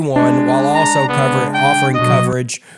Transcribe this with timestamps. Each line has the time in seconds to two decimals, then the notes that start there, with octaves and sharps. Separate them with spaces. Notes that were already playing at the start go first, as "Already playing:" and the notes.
0.16 G#3 D4
0.75 A#5
1.09 C#3 G#3 B3
1.55 G5
1.95 B2 F#3 D#5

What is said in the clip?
one while also cover offering coverage